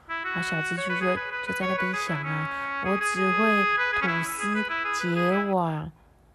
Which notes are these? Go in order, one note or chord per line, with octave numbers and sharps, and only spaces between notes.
E4
F#4
C#5
B4
G#4
B4
B4
B4
C#5
B4
G#4
E4
C#4
G#4
G#4
G#4
B4
G#4
C#4
E4
G#4
B4
E4
G#4
B4
G#4
E4